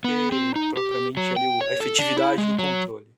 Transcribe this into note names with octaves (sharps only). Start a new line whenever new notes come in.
B3
C4
D#4
G4
F#3
G5
C#5
A4
D4
E4
G#3
F#3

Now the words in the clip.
que propriamente ali o- a efetividade do controle.